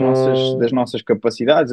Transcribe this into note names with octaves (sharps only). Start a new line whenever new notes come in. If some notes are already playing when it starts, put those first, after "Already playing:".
Already playing: C3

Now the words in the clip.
nossas, das nossas capacidades